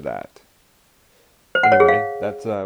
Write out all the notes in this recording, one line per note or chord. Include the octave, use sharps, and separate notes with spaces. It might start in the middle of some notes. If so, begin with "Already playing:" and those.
C5
F#5
C#5
G#4
F5